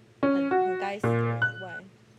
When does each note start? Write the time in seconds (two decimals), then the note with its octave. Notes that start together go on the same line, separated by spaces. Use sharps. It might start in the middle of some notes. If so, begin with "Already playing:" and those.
0.23 C#4
0.51 F#4
1.04 A#2
1.42 F#6